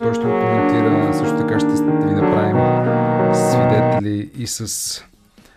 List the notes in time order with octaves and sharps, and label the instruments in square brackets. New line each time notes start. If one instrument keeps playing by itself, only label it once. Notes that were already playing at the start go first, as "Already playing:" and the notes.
Already playing: [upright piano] A#3 G#4
[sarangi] F#3 [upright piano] G#4
[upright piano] D4
D#3
A#3
D4
D#3
[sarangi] D3 [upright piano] F#3
[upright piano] B2 [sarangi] D#3
[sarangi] D#3 [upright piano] A#3
[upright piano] F#3
B2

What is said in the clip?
Той ще го коментира. Също така ще ви направим свидетели и с